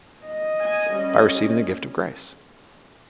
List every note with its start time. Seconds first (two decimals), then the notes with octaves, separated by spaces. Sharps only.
0.26 D#5
0.61 G#5
0.90 G3 C#4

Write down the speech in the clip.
By receiving the gift of grace.